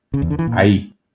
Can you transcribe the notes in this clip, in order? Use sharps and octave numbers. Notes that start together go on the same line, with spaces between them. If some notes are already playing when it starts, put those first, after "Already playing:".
C#3
E2
D3
E3
A#2